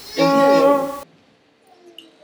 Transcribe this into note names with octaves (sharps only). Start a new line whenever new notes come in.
C#4